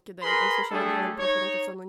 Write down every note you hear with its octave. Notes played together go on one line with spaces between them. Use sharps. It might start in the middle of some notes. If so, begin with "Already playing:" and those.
G#4 A#4 B4 B5 C6
G3 A3 D4 G#4 A4
D#4 C#5